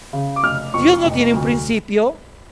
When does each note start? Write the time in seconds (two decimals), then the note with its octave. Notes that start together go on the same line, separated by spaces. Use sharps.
0.13 C#3
0.36 D6
0.43 F1 F6
0.74 F2 C#6
1.04 F1
1.34 D2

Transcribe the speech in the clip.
Dios no tiene un principio,